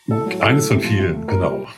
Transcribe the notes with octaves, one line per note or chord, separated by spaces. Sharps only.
A2 A4
F#3
A2 A4
A3
C3
F3
C3
A3
A#2 A#4
G3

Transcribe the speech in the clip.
Eines von vielen, genau.